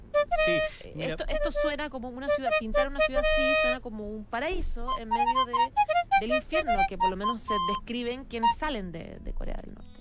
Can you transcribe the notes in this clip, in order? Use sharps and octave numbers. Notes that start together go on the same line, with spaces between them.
D5
F5
D#5
D#5
D5
D5
D5
F5
D#5
D5
D#5
D5
D#5
C6
A#5
G#5
A#5
C6
C6
A#5
G#5
D#5
F5
G5
D#5
D#5
F5
G5
A#5
C6
C6
A#5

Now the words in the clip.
Sí, mira, Esto, esto suena como una ciudad, pintar una ciudad así suena como un paraíso en medio de, del infierno que por lo menos se describen quienes salen de, de Corea del Norte.